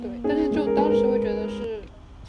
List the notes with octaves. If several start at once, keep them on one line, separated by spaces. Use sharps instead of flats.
C#4 G#4
G#3 G#4
A#4
G#3 B4
A#4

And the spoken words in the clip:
对，但是就当时会觉得是，